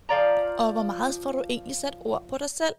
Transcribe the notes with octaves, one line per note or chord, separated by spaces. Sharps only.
F3 F4 D5 A#5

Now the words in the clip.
og hvor meget får du egentlig sat ord på dig selv?